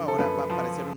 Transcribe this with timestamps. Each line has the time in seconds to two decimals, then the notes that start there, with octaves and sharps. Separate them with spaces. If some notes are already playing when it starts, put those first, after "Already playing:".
Already playing: F#2 D3 F3
0.08 A4
0.18 F#2 B4
0.50 F3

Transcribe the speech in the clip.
Ahora va a aparecer un